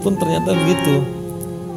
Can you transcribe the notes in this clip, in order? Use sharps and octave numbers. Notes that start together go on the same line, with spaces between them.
A5
C4 C#4 F#4 A#4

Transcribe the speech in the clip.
pun ternyata begitu.